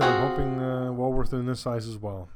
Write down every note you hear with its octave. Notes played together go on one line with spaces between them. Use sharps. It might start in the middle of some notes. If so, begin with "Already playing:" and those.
C4 F4 F#4 G#4